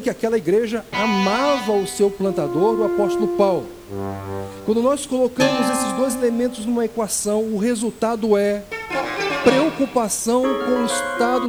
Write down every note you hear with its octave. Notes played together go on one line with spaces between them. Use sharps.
B3
F4
G2
C4 D5 G#5 A5
A4
C4 E4 F4
A#2
G4 A4
C#4 F4
D#3 F#3 A#3
D#4 G#4 A4 C#5 C#6
B3 F6
C#5 B5
C5 C#5 F5 C6 C#6 F#6
F4 C6
B5 C#6 D#6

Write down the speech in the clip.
que aquela igreja amava o seu plantador, o apóstolo Paulo. Quando nós colocamos esses dois elementos numa equação, o resultado é preocupação com o estado